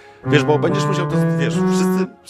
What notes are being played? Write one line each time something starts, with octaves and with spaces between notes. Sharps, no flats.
C3
D3
E3
F#3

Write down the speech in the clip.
Wiesz, bo będziesz musiał to. Wiesz, wszyscy